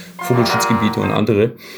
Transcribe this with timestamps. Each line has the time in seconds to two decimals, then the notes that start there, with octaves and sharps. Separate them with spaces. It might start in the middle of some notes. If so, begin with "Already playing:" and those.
0.19 A#3 F4 C6
0.33 A#2 G3 A3
0.49 A#2 A#4 D#5 F#5
1.02 A4 C5 D#5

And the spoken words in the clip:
Vogelschutzgebiete und andere.